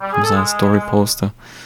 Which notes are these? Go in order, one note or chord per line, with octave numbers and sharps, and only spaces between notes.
G3
G#4
A4
G#3